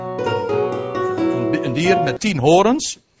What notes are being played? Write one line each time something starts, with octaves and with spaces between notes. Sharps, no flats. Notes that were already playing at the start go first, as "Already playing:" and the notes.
Already playing: B2 F#3
B4
A#4
B2 F#3 G#4
G4
F#4
B2 F#3 E4
B2 F#3 F4